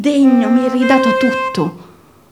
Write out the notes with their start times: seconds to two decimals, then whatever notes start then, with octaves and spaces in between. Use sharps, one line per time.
0.22 C4
0.81 C5